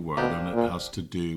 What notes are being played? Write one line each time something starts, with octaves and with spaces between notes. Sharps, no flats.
B2 F3 A#3 D4 G4
A#2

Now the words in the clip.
word, and it has to do